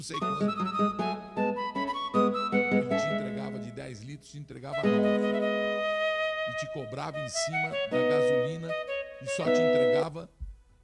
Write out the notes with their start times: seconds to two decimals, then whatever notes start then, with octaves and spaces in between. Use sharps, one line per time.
0.14 C#6
0.21 F#3 A3 D#6
0.40 G#3
0.47 E6
0.56 F#3 D#6
0.65 E6
0.73 D#6
0.79 G#3
0.99 F#3 A3 G#5
1.36 G#3 B3 A5
1.56 B5
1.75 A3 C#4 B5
1.88 B5
1.94 C#6
2.14 G#3 B3 D#6
2.34 E6
2.52 G#3 B3 F#5
2.71 G#3 B3
2.90 A3 C#4 E5
3.10 G#3
4.72 E5
4.83 G#3 B3 D#5
5.03 D#5
5.22 D#5
5.33 E5
5.41 D#5
7.14 D#5
7.34 E5
7.52 F#5
7.71 C#5
7.91 B3 D#4 D#5
8.69 D#5
8.87 C#5
9.26 C#5
9.40 D#5
9.45 B3 D#4 E5